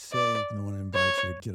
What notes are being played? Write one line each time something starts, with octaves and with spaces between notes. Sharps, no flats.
D5
C#5